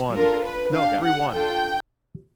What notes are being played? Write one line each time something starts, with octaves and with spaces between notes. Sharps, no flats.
D4 F4 A4 A#4
B4
D4 G4 F5
F#5
D4 F4 A4 G5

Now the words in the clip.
one. machines. No, Yeah. three one.